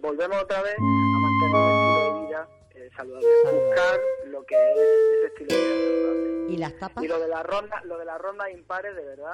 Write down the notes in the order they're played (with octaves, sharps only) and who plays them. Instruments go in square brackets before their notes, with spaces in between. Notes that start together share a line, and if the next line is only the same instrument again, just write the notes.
[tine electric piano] G#2 A3 C#4 [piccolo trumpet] C6
[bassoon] G#3 [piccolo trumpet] C#6
[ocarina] A#4
C5
D#5
A4
[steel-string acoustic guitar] E4 B4 C5 D5